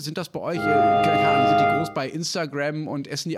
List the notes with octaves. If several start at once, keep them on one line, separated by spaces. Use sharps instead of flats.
C2 G#2 D#3 G4 D#5 F5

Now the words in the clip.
Sind das bei euch, äh, keine Ahnung, sind die groß bei Instagram und essen die